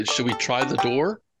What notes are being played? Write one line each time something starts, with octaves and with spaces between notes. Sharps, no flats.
A3 D5
G3 A4
D4 F#4
G3 G5